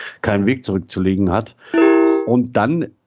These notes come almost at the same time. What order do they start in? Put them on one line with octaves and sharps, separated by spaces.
E4 A#4 G4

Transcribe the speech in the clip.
keinen Weg zurückzulegen hat. Und dann